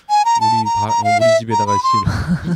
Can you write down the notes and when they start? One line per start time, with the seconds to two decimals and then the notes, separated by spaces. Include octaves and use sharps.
0.10 G#5
0.25 A#5
0.41 A5
0.65 A#5
0.88 A#5
1.04 F5
1.20 E5
1.51 A#5
1.67 B5
1.83 C6